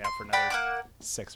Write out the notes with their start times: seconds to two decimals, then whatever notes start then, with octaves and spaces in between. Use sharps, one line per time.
0.04 C6
0.33 D5 F#5 G5 B5
0.50 A#3 F#5 D6